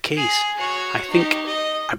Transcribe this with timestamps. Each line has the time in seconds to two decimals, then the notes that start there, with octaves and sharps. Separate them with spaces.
0.17 G#4
0.58 F#4 C#5
1.10 D#4 G4
1.46 D#5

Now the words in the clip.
case. I think I'd